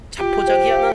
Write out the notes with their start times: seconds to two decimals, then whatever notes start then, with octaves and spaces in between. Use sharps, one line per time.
0.20 F4 G4
0.48 C5
0.75 F5